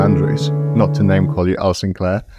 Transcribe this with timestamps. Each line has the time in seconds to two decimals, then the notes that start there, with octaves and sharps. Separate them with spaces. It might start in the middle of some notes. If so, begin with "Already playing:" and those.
Already playing: D3 E3 A3 C#4 G#4
0.40 D3